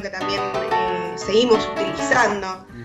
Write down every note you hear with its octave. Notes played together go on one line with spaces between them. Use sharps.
B2 B3 D4
B3 D4
A3 G4 B4
F#4 A4
F#3
B2
A3 D4 F#4
C#4 E4
D3
A3 C#4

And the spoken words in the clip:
que también eh, seguimos utilizando,